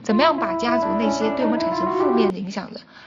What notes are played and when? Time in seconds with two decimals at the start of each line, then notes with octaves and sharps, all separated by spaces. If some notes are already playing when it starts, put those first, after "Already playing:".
0.09 F4
0.22 E4
0.38 E4
0.68 E4
0.82 D4
1.02 C#4
1.22 D4
1.41 D#4
1.57 E4
1.72 F4
1.87 F#4
2.00 G4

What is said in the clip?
怎么样把家族那些对我们产生负面的影响的，